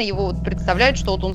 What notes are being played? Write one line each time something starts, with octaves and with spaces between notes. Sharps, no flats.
B1 C#3 E3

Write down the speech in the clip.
его вот представляют, что вот он